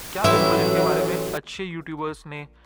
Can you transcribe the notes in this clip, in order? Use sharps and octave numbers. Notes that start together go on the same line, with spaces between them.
A1 F#3 E4 G4 C5